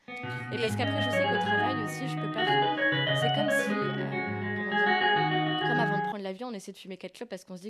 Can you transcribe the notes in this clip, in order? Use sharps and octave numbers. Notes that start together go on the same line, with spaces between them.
B3
B2
B2
B2
G#2
C#4 D#5
G#2 D#5
F#3 C#5
F#3 G#4
B4
G#2 G#4
D#4 F#4
D#3
B3
D#3
D#4
D#3
F#4
C#3 G#4
D#4 B4
D#4 C#5
C#3 B4
C#3 D#5
C#3 F#5
G#3 D#5
C#4 C#5
B4
G#3 G#4
C#3 F#4
C#4
G#3 F#4
G#2
G#3
G#3
G#3 G#4
G#3 F#4
B3 G#4
D#3 F#4
D#4 F#4
D#4 F#4
D#3 G#4
F#3
F#3